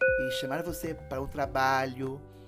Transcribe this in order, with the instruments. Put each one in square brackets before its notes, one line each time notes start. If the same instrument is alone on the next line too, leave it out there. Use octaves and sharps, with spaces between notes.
[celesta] C5 F#6 D#7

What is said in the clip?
e chamar você para um trabalho,